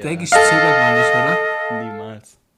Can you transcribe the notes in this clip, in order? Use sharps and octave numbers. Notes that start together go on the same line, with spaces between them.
A4 D#5 F5